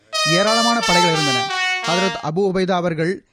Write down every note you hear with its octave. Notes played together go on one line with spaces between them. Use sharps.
D#5
D5
A4
G4
F#4
A#3